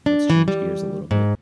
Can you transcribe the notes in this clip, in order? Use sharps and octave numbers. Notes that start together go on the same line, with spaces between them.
D4
E3
G3
G#2